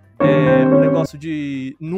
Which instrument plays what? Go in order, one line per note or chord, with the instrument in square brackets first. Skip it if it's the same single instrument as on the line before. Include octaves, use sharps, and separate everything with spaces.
[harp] D#3 G3 A#3 D4 [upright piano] C#4 C#5
[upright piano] C4 C5
C#4 C#5